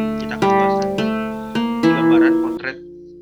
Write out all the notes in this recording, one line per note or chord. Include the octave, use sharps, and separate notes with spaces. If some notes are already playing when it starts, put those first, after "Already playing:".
Already playing: A3
G3
A3
A#3
E3 E4